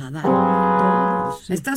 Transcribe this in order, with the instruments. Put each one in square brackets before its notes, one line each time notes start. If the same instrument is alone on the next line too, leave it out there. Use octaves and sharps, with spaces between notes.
[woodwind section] F#3 [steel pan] G3 C4 [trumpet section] F4 G#4 B4